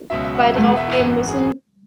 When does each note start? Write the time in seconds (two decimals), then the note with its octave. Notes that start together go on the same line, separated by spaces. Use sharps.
0.10 C#2 B2 F#3 E5
0.25 E5
0.35 F#5
0.40 E5
0.55 E1 E2 B2 F#5
0.65 F#5
0.76 E5
0.88 E4
0.99 G#1 F#2 E3 F#4
1.28 G#4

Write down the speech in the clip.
bei mhm. drauf gehen müssen.